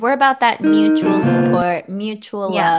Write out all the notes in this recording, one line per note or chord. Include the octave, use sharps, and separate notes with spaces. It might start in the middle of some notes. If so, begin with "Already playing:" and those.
D#4 A#4
F#3 D#4 A4 A5
C#3 A#3 B3 F4 C5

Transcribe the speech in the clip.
We're about that mutual support, mutual yeah.